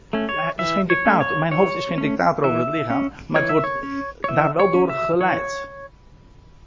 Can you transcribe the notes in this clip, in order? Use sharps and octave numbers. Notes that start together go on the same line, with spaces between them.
A3 C#4
C#5
E3 E5
C#5
A3 C#4
C#5
E3 C#5
A3 C#4
E3 E5
C#4
E3 C#5
E5
C#5
C#4
C#5
E3 E5
C#5
C#4
E5
E3 C#5